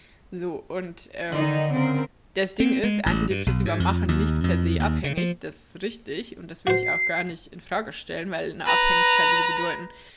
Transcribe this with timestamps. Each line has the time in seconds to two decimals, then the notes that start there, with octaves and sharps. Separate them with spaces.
1.32 D3 D#3 D#4
1.73 C#3 C4 A#4
2.60 C4
2.83 G#3
3.06 A1
3.30 G2
3.46 B1
3.65 G#2
3.80 F2
4.08 D#2
4.44 F2
4.80 D#2
5.04 C#3
5.17 F3
6.67 F#4 C5 C7
8.66 B4 A#5